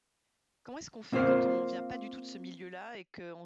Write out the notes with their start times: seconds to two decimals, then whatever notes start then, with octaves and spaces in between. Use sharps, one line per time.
1.12 A#3 C4 F4 A#4 C5